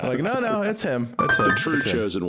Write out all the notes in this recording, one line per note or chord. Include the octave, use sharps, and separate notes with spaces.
D6
G6
D#6
A6